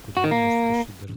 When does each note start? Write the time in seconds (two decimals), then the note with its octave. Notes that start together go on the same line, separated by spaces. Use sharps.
0.17 F#4
0.24 D#3
0.31 A#3